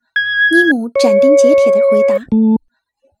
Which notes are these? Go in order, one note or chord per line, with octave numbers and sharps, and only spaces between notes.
G#6
C#5
A3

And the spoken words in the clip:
尼姆斩钉截铁的回答。